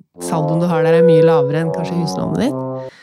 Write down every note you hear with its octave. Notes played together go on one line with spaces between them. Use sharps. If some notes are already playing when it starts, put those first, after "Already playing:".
F2
B4
F#2
C3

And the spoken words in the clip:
saldoen du har der er mye lavere enn kanskje huslånet ditt.